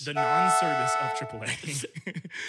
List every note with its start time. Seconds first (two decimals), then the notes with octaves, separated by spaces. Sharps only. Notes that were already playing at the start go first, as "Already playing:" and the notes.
0.16 A4 E5 F#5